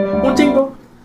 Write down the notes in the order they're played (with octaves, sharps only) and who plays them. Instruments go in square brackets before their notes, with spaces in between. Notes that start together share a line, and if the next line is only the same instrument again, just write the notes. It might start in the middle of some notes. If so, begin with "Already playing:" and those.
Already playing: [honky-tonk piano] G3 D5
D2
B3